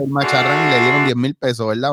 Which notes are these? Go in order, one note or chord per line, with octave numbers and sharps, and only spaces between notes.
G#3 A3 D4 F4 F#4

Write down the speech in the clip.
el macharrán y le dieron 10 mil pesos, ¿verdad?